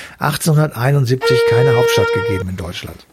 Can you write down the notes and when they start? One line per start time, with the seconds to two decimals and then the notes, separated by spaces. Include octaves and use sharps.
1.22 A#4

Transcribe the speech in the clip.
1871 keine Hauptstadt gegeben in Deutschland.